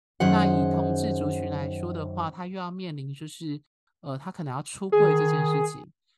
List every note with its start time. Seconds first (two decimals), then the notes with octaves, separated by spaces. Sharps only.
0.20 F#2 D#3 G#4 C5 F#5
4.92 D#3 G#4